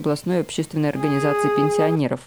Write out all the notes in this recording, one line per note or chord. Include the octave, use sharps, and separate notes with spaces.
G#4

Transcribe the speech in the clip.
областной общественной организации пенсионеров,